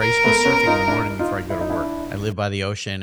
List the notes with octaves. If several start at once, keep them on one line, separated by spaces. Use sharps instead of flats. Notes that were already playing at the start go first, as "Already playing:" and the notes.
Already playing: A#4
A3 B3
B3 C#4
D#4 F4
D4 E4
D#4 F4
E4
D#4
D4 E4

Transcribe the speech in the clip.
I used to go surfing in the morning before I go to work. I live by the ocean.